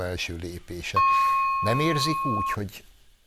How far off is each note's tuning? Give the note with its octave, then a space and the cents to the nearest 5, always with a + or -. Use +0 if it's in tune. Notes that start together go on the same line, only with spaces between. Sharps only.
C#6 -40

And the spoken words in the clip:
első lépése. Nem érzik úgy, hogy